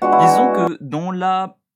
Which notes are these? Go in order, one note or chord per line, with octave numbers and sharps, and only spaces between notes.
B2 G#3 D4 F#4
E4
F#4